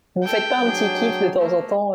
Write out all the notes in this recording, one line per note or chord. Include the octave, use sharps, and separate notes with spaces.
A4 G5
F#3 D4 G#4
A3 A#3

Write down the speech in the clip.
Vous faites pas un petit kiff de temps en temps